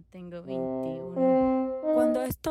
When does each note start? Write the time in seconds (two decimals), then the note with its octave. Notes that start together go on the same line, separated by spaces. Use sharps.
0.47 C3
1.17 C4
1.83 D#4